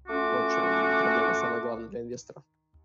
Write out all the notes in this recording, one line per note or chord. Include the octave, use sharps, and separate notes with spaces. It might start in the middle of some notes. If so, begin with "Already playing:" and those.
A3 C#4 F4 F#4 D6